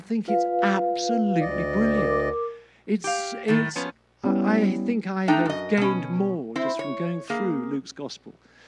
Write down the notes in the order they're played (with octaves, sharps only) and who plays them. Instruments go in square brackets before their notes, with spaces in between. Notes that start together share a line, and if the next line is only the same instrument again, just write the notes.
[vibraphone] F4 B4 F5
[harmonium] D2 D5 D#5
[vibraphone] A#4 D6
[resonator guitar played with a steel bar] G4 F5
A2 D#3 A3
F3 B3 C#4
[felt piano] G3 B3 C#4 E4
[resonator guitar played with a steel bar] A3 D4 D#4 G5 A#5
F#2 D#5
B2 C#4
C4 E4 C5
C#5
A#3 G#4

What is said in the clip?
think it's absolutely brilliant. It's, it's I think I have gained more just from going through Luke's gospel